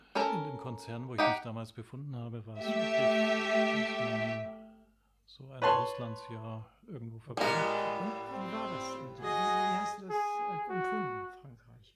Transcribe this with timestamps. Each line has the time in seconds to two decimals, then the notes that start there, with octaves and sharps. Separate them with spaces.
0.15 C#4 A4 A#4 A#5
1.18 D#4 G4 F#5
2.60 A3 G4 E5
5.62 B4 C#5 A5 C6
7.37 A2 G3 G#3 B3 G4 A#4
8.30 C4
9.19 F#4 G#4 D#5
10.10 G#4
10.70 F#4